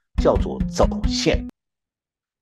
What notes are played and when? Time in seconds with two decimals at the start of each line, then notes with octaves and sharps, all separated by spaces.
0.18 B3
0.35 G#3
0.40 G3
0.60 F3
0.83 G#3
1.04 B3
1.33 B3